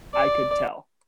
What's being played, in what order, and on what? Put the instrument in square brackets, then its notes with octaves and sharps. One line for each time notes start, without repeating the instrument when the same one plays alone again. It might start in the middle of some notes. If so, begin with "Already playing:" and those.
[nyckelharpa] D5